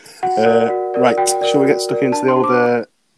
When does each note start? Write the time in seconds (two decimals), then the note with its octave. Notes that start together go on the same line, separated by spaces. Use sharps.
0.23 F#4 F#5
0.46 A#4 D5
0.70 F#4
0.94 A#4 D5
1.18 F#4 G5
1.42 A#4 D5
1.65 F#4
1.89 A#4 D5
2.12 D4 A5
2.28 C6
2.36 G4 C5
2.44 D6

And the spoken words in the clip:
Uh, right, shall we get stuck into the old, uh,